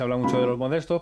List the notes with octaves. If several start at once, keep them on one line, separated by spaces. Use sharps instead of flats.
C#2 B2 A#3 B5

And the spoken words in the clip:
habla mucho de los modestos,